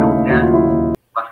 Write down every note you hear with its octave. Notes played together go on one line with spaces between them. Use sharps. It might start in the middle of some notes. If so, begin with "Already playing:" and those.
Already playing: D#2 C#3 A3 D#4 E4
A3
D#2 F#4
F4
F#3 E4
D#2 F4